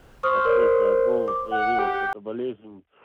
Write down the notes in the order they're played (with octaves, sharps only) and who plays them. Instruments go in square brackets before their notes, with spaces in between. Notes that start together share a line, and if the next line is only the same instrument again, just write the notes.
[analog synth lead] C5 [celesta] C#6 D#6 F6
[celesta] A#4 C#5 D5
D6
[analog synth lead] F#5
G4